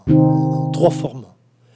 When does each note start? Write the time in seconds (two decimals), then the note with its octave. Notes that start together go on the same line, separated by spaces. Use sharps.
0.07 C3 D#3 C4 D#4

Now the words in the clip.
en, trois formes.